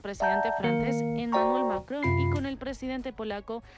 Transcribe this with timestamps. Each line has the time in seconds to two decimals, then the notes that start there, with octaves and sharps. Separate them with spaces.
0.20 D5 E5 F#5 A5 A#5 G6
0.64 D#3 A#3 A#4 F5 C#7
1.32 F#4 C5 D5 G5 A#5 C#6
2.03 F#2 C3 F4 B5 C7